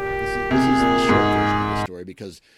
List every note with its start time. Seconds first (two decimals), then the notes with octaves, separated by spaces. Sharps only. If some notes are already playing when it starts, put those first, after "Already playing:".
Already playing: A#2 G4
0.51 C3 G#4
0.80 A#2
1.09 G#2